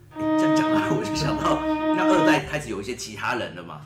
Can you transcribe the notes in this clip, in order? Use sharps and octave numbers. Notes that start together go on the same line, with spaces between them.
D#4
D#4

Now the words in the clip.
哎，这样讲的话， 我就想到那二代开始有一些其他人了嘛。